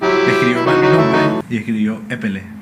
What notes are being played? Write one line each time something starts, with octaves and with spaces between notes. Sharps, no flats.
F#3 E4 G4
E4
E3 D#4 F#4
F#3 D#4 F#4
A3 E4
E3 D#4 F#4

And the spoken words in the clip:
escribió mal mi nombre y escribió Epele.